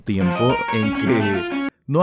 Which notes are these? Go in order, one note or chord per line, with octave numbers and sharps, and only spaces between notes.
F3
D#5
A#4
C#5
C#4
C#4
C3
A3
F4
C#4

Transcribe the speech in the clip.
tiempo en que no